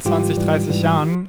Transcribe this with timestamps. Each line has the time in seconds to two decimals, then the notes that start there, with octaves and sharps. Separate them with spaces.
0.05 G#2 E3 G3 F4 G4
0.37 G#2 E3 G3
0.69 G#2 E3 G3